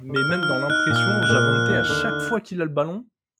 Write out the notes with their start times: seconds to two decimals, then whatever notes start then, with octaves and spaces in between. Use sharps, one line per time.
0.09 D3
0.16 F6
0.29 F3
0.43 F6
0.49 D#4
0.69 D#4 F#6
0.90 A#2
0.96 F6
1.10 G#3
1.23 F#6
1.29 A#2
1.50 F3
1.69 D#2
1.89 D3
2.09 D#2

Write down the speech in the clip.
Mais même dans l'impression, Javanté, à chaque fois qu'il a le ballon,